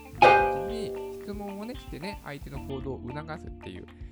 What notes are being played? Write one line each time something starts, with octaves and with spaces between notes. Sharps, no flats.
G4 B4 C5 D#5 F5 G#5